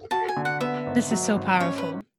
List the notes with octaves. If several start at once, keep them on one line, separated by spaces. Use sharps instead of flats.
F#4 A5
G#5
D3
F#5
B3 E5
G#1
F#3
G#1
C#4 C#5
B4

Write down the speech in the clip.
the table. This is so powerful.